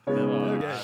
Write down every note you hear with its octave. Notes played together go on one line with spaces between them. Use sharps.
C#3 G#3 B3 D#4 C#5